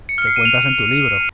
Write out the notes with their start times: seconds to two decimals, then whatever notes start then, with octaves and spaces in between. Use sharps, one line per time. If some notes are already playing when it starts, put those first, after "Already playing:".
0.09 C#7
0.18 F6
0.27 C7
0.36 D#7
0.45 F7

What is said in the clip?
que cuentas en tu libro.